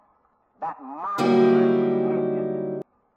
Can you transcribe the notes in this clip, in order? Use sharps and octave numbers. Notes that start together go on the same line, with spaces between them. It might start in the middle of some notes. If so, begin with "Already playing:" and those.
D3 F#3 G3 A#3 D#4 E4